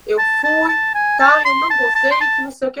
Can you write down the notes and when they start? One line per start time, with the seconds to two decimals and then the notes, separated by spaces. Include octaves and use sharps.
0.18 A5
0.44 A5
0.69 A5
0.95 G#5
1.20 A5
1.45 C6
1.71 A5
1.95 A5
2.11 C6
2.21 A5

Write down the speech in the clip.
Eu fui, tá, eu não gozei, que não sei o que.